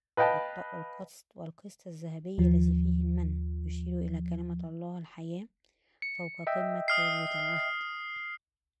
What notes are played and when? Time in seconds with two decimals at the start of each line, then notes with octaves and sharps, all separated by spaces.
0.17 B4 D#5 F5 G5 A5 B5
2.38 D#2 F3
6.02 C#7
6.47 D#5 E5 G5
6.88 D#6 F6 C7